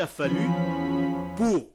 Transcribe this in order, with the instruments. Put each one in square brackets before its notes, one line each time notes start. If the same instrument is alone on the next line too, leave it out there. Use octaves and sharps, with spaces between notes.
[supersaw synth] E2 F3 C#4 B5 B6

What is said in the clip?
a fallu pour